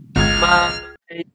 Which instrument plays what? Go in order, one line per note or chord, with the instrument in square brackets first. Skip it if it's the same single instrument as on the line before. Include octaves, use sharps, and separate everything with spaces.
[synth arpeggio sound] G#1 [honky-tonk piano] C#2 G#6 [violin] F6